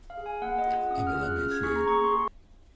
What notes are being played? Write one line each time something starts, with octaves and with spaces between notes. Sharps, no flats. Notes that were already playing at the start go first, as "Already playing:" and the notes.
F5
G#4
G#5
A#3 F#5
D#5
F4 G#4
F#5
C#4 D#6
F6
F4 G#4
F#6
C#4 F6
G#6
G#4 C#6
A#5
A#3 C#6
C6
G#4